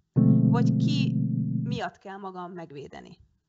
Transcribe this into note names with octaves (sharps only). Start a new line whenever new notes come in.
B2 D3 F3 G#3 A3 C4